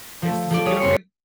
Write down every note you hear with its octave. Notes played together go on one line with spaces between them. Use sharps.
F3 A3
F3 A4 D5
G3 G#4 C#5 D#6
F#1 A#3 C4 C6 C#7